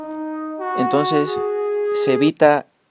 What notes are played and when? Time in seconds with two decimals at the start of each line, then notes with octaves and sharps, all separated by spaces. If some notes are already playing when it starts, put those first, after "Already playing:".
Already playing: D#4
0.59 F#4
1.28 G#4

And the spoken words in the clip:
Entonces se evita